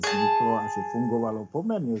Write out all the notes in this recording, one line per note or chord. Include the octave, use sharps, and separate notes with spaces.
G#4 A5